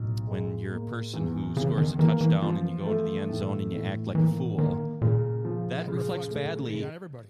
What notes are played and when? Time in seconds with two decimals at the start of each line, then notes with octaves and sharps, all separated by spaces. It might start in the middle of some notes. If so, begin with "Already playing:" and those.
Already playing: B1 A2
0.27 G#3
0.70 A#3
1.14 E2
1.57 E2 C#3
1.78 D#3
1.99 E3 A#3
2.21 E3
2.42 F3
2.86 A3
3.29 A2
3.72 A2
4.15 E3 A#3
4.58 D#3 A#3
5.02 A#2 C#3
5.45 F3
5.88 C#3
6.30 A3
6.74 C#3